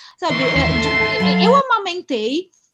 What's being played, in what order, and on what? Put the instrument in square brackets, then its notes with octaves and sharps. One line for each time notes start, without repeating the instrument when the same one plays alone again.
[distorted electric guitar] E3 D#4 [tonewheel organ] E5 C#6 [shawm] C6
[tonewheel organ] D#2 D#3 E3 [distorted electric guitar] G#2 E5 [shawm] C6
[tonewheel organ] A4 A5
[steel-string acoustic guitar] F#3 F5 [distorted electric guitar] B5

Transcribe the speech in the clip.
sabe? É, eu amamentei